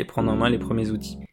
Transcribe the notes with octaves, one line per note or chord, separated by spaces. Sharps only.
C#2 C#3 F#3